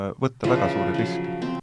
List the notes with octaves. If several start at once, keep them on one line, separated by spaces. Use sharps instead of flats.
C#3 E3 F3 F4
F3 F#3
C4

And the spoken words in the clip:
võtta väga suuri riske